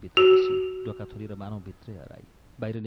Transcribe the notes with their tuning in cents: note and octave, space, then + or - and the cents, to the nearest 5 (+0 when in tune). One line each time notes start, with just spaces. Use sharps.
F#4 +15